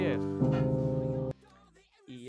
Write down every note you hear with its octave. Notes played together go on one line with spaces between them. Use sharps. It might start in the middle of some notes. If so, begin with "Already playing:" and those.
Already playing: G2 D3 G3 D4 G4
D2 C3 D#3 G#3 C4